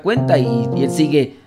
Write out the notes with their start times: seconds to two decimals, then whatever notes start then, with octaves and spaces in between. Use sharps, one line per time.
0.16 C3
0.44 A#3
0.72 F3